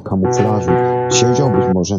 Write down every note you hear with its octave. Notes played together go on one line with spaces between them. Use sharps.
B2
B2
B2
B2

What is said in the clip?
kamuflażu, siedział być może